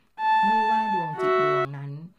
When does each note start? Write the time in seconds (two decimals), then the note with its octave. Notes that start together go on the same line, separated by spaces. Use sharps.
0.21 A5
1.17 F#4 E5